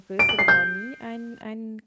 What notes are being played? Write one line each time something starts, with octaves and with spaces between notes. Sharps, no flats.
D7
F#7
C7
G6